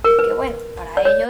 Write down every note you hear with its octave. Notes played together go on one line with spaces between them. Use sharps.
A#4
B4
D5
C#5